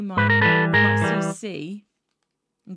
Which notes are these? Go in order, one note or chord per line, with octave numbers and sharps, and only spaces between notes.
G#2 B4
A#4
E3 G3 A4 B4
G#2 G#4 A#4
E3 G3